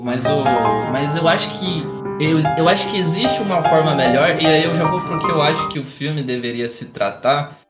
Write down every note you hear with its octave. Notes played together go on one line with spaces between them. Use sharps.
A#2
G3 D#5 G5
A#2 F5 G#5
A#5
G3 G#5 C6
D3
D3
G#3
D3
C3
G3
G3
C3
C3 F5 G#5
G3
G3
G3
D3 D#5 G5
D3
F3 F5 G#5
F3
C3 D5 F5
D#3
D#3 D#5 G5
C3
G3 A#5 D6
D3
D6
G3 C6 D#6
G3
D#6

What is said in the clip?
Mas o. Mas eu acho que. Eu, eu acho que existe uma forma melhor, e aí eu já vou pro que eu acho que o filme deveria se tratar.